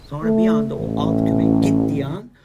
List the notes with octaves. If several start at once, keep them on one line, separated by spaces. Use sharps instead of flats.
A3
A1